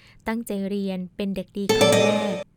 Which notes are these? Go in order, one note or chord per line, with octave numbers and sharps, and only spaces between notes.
A4
D5
D#5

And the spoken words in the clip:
ตั้งใจเรียนเป็นเด็กดีของแม่